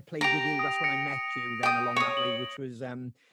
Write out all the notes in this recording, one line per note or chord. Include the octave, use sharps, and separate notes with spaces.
G4 A#5 A#6 D7 F7
D#6
A#6 C#7
G5 D#6
C#5 D#6
F#7